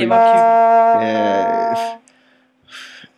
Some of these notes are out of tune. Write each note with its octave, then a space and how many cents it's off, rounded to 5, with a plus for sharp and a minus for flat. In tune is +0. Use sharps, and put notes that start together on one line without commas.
A#3 -35
A#3 -30